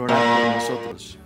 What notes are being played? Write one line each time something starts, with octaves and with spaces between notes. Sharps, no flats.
A#2